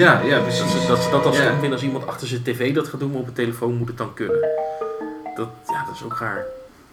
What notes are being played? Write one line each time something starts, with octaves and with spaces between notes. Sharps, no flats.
F2 A#4 B4 D#5
A#4
D#5
G5
A4
D#4
F#5
A#5
E6
C5